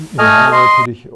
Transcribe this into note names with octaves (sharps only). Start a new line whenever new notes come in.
A3 D#5 G#5 F6
D#5 C6